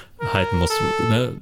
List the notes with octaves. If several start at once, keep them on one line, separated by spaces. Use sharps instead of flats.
A#4
A4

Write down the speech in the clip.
halten muss. Ne?